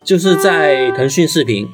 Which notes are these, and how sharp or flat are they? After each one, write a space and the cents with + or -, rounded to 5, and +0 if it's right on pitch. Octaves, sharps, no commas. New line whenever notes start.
G4 -15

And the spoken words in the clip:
就是在腾讯视频。